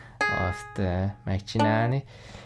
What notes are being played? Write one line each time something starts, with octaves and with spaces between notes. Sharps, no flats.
G#4
D4